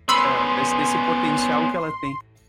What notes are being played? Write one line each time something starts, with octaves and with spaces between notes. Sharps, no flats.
B3 C#4 B5 C6 E6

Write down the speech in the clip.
uh, desse, desse potencial que ela tem,